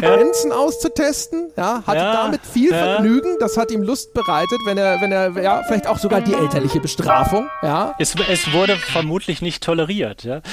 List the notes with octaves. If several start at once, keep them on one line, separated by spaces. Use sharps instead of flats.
A#4 E5 A5
A4
C#6
G5
D4
F5
D4
E5
A#3
C#4
C3
A#4
D#5 G5 C#6 E6
F#3
F4
F#3
B3
B4
C3